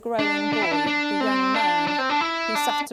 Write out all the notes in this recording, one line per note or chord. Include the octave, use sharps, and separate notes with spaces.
D4
D4
E4
D4
D4
C4
D4
D4
C4
D4
E4
D4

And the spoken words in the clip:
growing boy, the young man who sat